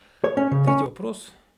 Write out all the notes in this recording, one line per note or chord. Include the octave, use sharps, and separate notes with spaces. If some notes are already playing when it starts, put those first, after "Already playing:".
C#5
C#4
C#3
C#4